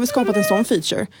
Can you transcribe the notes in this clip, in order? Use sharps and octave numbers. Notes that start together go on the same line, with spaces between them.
D5
B4
G4
D#5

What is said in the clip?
vi skapat en sån feature.